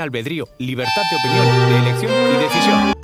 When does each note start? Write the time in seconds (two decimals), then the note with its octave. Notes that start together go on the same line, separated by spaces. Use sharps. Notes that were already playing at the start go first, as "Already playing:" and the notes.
0.81 G5 A5
1.21 B2 G4 A#4
2.07 B3 A#4 C5
2.49 G#3 C#4 G4 D5 G#5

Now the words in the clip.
albedrío, libertad de opinión, de elección y decisión,